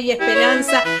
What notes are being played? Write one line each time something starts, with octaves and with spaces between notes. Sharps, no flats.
E4 G4
C#5
C#4
E5
E3 B4